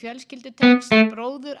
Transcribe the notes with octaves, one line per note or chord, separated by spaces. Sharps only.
B3
A3